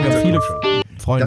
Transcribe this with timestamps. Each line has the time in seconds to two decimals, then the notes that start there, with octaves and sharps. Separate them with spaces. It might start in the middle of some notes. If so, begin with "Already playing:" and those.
Already playing: D#4 A4
0.10 D#5
0.37 D6
0.64 D4 G4